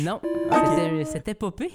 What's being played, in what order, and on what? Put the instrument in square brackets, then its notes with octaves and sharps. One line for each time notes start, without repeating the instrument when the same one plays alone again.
[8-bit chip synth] E4 F4 D5
[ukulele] D#4 D#5 A5